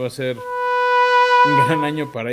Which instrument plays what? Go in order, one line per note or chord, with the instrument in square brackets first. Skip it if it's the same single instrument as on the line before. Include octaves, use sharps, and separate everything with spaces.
[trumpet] B4